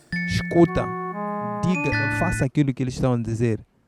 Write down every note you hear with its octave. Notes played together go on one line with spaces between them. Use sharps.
F3 A6 C#7
F#4
G#3
D4 D#7
A2 F#6 A6 B6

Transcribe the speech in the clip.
escuta, diga, faça aquilo que eles estão a dizer.